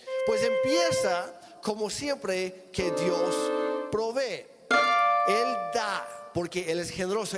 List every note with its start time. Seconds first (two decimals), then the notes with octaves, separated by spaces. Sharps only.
0.08 C5
2.79 C4 D4 D#4 A4 C5 D5
4.71 D5 F5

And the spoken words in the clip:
Pues empieza como siempre, que Dios provee. Él da, porque Él es generoso.